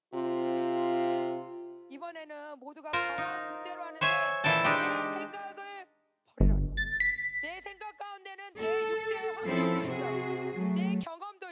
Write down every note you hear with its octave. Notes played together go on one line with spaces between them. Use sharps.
C3 C4 F4
F4 A#4 C5
D#4
C5 C#5 E5 G#5
A#2 E3 A4 G5 A5
G#3 D4 D#4 G4
G1
A6
B6
A4
F3 C4 C#4 E4 A4
C3 F#4 G#4
F#3 A3